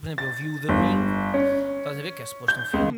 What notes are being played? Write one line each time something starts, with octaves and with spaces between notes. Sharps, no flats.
A6
G1
C#4
G6
C#2